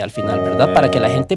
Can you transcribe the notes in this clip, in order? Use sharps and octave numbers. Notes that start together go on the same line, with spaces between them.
F#2 D#5